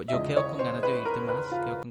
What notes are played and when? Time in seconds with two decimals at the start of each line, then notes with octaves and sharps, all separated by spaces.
0.08 E5
0.13 E2 C#3 F3 G#3 D#5
0.37 C#5
0.59 C5
0.83 B4
1.05 A#4
1.29 B4
1.52 F4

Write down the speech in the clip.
yo quedo con ganas de oírte más, quedo con